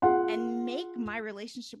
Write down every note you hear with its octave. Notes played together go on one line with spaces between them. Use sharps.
F4 G#4 F#5 C6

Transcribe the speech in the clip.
and make my relationship